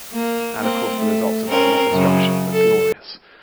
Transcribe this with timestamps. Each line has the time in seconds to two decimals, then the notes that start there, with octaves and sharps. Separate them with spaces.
0.13 A#3
0.59 A#3 C4
0.96 A3
1.48 C4 C#4 A#4
1.90 F#2 C#3
2.51 A4